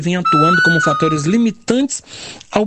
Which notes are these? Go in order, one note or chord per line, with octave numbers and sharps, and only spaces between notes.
E6
F#6
D#6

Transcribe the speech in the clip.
vêm atuando como fatores limitantes ao